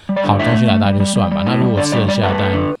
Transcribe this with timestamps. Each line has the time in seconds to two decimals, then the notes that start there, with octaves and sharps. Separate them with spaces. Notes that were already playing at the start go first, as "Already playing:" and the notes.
0.09 G3
0.16 D5
0.24 D3
0.39 A2 E5
0.54 A3
0.70 A3
0.85 G3
1.00 G3
1.16 G3
1.31 G3
1.47 A2
1.62 G3
1.77 D3 D5
1.92 G3 D5
2.08 G3 D5
2.23 A3 B4
2.38 A3
2.53 D3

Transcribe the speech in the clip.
好东西来大家就算嘛。那如果吃得下，当然。